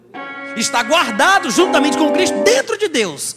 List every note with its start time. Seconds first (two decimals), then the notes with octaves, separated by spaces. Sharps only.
0.13 C#4
1.55 G2 C4 D#4 B4 E5 G#5
2.01 D5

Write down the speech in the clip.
Está guardado juntamente com Cristo dentro de Deus.